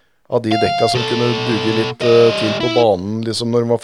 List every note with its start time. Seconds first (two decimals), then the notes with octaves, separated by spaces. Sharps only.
0.52 F5
0.95 B2 A4
2.02 G3 D#5
2.60 E4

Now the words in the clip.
av de dekka som kunne duge litt uh, til på banen liksom når de var